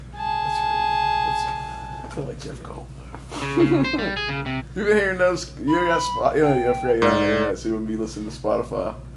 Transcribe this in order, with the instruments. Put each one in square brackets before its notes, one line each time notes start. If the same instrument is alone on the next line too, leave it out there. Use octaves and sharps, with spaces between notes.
[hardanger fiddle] G#4 A5
[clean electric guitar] C#3
C#3
C5
G3
G#4
C#3
C3
[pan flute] B5
G5
[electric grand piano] G#2 [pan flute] D5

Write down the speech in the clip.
That's crazy. That's I feel like Jeff Goldblum. You've been hearing those? You got spot? You know, I forgot you're on the internet, so you wouldn't be listening to Spotify.